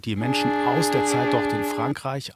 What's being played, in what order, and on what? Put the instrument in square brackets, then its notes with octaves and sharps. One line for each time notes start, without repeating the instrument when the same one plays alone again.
[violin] D4 G#4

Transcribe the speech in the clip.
die Menschen aus der Zeit dort in Frankreich.